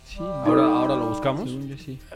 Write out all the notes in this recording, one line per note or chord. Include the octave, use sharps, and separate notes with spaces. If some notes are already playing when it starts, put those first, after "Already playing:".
G3
D#4 A4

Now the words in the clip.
Sí. ¿no? Ahora, ahora lo buscamos. Según yo sí.